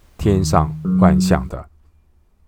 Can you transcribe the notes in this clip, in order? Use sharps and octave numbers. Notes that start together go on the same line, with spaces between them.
D#2
F#2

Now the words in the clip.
天上万象的。